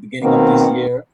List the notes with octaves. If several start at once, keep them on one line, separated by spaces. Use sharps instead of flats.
B2 D#3 A#3 C4